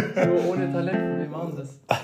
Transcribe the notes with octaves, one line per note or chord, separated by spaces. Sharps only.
F3 A3 C4
C#3
F3 A3 C4